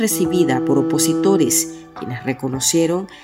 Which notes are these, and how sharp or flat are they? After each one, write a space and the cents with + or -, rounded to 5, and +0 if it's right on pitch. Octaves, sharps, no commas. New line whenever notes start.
E3 -20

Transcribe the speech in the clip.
recibida por opositores, quienes reconocieron